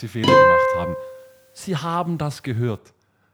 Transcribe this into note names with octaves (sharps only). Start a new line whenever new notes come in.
C5 B5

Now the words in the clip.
sie Fehler gemacht haben. Sie haben das gehört.